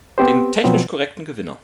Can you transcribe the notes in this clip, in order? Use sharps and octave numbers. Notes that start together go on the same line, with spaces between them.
B3 C4 G4 C5
B2 F3 F#3 B3 C4